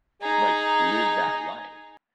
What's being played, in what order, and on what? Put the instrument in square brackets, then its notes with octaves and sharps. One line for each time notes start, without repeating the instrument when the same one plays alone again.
[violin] D#4 [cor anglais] G#4 [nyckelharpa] A#5